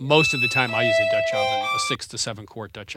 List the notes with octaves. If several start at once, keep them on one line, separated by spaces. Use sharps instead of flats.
E6
E5
C5 G5
D6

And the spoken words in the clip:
Most of the time, I use a Dutch oven, a six to seven quart Dutch